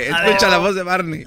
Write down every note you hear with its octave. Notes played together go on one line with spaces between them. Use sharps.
G3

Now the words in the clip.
Escucha ver. la voz de Barney.